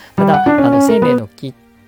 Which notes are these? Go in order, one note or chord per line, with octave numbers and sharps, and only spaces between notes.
G3
F#5
D4
C#4
C#4
A#4
B3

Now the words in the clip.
ただ、あの、生命の木、